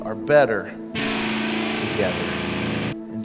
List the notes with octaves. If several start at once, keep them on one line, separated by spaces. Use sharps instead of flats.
C#3 A3